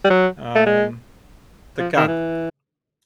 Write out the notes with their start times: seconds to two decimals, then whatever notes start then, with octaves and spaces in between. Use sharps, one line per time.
0.05 G3
0.10 F#3
0.55 A3
0.66 G#3
1.80 F3
1.97 D#3
2.08 E3